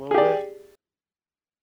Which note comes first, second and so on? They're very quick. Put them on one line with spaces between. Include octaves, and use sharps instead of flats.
G#4 G4 D5